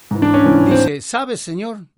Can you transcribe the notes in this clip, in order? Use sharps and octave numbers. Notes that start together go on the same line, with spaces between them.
G#2 E3
D4
C#4
G#2 E3
C4